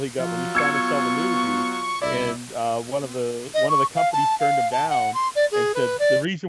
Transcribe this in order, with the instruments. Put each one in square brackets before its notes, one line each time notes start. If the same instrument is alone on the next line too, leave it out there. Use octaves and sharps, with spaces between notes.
[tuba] F3 [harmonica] F#3 F4
[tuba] B3 [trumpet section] C#6 [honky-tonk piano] E6 G#6 C#7
[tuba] C2 [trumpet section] E4 [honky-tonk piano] D5
[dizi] D#5
C#6
F5
A5
F5
A5
F#5
C6
D5
G#4
B4
D5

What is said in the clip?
he got when he was trying to sell the movie, and uh, one of the one of the companies turned him down and said the reason